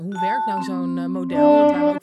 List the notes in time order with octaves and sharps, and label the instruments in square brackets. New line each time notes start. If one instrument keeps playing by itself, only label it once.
[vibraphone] F#4 A5
C4
[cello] D4